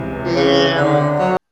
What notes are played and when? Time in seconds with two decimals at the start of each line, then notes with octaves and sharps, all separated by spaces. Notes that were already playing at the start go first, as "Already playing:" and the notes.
Already playing: C#2 C3 E3
0.35 C#3
0.77 D3
1.19 F#3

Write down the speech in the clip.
Eh,